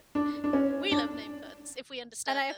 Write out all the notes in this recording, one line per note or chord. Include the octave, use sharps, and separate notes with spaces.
D4
D4
C#4
D4